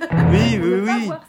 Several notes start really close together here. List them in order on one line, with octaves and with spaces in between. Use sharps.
E3 C3 F2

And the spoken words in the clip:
Oui, oui, oui.